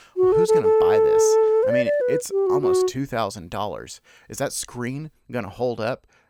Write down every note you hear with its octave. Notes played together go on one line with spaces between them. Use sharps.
F#4
A4
A4
A4
C5
D5
D5
B4
G4
F#4
F#4